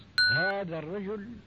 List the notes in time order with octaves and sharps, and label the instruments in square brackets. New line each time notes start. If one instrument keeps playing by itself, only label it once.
[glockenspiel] F#6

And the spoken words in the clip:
الرجل